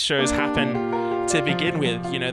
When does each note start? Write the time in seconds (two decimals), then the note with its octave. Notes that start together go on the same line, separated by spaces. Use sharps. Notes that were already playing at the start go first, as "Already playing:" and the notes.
0.18 A#3 D4
0.37 G4
0.55 A#2
0.74 F4 G4
0.93 A#4
1.11 G4
1.30 D5
1.49 F3
1.67 F3
1.85 F3
2.04 F4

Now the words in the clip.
shows happen to begin with. You know,